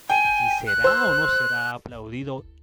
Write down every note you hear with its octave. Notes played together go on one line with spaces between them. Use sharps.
G5 G#5
F#6
C5 E6